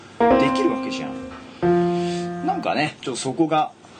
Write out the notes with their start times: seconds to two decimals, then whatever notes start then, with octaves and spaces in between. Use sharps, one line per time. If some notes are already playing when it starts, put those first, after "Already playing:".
0.20 A#3
0.31 C4
1.63 F3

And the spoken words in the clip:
できるわけじゃん。なんかねちょっとそこが